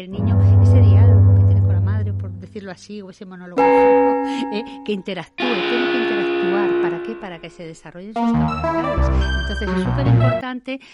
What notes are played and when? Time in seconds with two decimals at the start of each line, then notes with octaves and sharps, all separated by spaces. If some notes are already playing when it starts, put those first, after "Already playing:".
0.12 E2 G2
3.57 C#4 B4 G#5 A#5
5.40 F4 G#4
8.16 A#3
8.34 D#2
8.48 E6
8.64 E4
8.84 D5
8.97 C2
9.21 G6
9.67 F#3
9.85 B1
10.06 A#2
10.20 E5